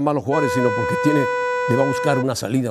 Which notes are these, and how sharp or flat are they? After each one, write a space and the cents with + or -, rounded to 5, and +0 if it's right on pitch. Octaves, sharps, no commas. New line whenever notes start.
B4 +5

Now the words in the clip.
malo Juárez, sino porque tiene, le va a buscar una salida